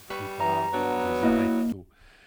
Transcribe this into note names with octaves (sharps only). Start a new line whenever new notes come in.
G3 B4 C#6
E3 A#5
F#3 B3 D4
A#3 E4 D#5